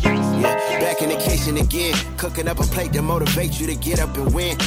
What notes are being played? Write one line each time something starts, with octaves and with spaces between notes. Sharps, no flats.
G#2 C#3 F3 G#3
G#4 C5 D#5 E5 A5 A#5
D3 F#3 A3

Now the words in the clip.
Yeah, back in the kitchen again. Cooking up a plate that motivates you to get up and win.